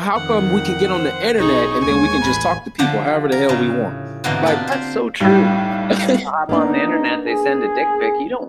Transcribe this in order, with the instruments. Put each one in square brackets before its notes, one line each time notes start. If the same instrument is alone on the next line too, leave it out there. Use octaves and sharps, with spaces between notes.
[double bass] F2 D#3 [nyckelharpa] F#5
[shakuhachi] C5
[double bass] B1 [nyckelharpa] D#4 G#4 [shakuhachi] C#6
[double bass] D#2 G#3 [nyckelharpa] G#5
[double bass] A1 [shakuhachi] B5
[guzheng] D3 F3 G4 C5
A#4
A2 C#3
G#2 B2 D3 E3 A#3 C4
D4 F4 G4
C4 C5
[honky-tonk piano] B1 A2 [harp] G3
[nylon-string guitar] A#3 B3 D4 [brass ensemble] D#4
[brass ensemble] G#4